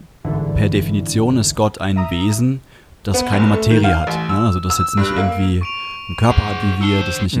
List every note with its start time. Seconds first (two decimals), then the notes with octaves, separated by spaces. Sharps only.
0.25 G1 C2 G#2 D3 E3
1.96 E5 A#5 D#6
3.14 B3
3.33 F1
3.53 A3
3.70 D#3
3.84 F5
4.07 A1
4.29 E6
4.70 E6
4.97 G2
5.17 A#3
5.61 C#6 D7 F7
6.29 G#4 F#5
6.81 D#4 A5 E6 C#7 G7
6.98 D3 C5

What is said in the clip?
per Definition ist Gott ein Wesen, das keine Materie hat. Ne? Also das jetzt nicht irgendwie einen Körper hat wie wir, das nicht mhm.